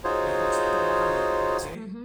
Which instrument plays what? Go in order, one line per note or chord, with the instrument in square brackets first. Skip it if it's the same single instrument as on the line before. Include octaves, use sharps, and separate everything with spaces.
[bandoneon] D#4 F4 F#4 G#4 C5 C#5